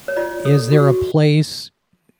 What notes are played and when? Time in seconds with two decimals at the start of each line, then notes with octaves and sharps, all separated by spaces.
0.08 C#5
0.17 F4 D5
0.45 A4 C#5
0.72 F#4